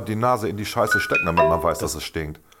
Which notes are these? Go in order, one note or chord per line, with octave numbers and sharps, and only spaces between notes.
D#6 F#6
F6 D#7
G4 E5 B5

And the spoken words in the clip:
die Nase in die Scheiße stecken, damit man weiß, dass es stinkt.